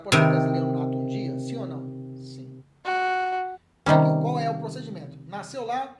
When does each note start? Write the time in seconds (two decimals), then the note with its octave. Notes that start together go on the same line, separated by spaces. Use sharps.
0.12 C3 D#3
2.85 F#4
3.86 C3 D#3 G3 C#4